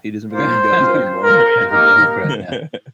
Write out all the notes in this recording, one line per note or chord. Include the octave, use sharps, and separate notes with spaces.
A#3 F4 C5
C4 F4
A#3 F4 A#4
A#3 D#4 G4 A#4